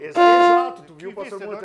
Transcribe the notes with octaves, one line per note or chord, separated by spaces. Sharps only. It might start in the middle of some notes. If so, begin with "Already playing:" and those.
F4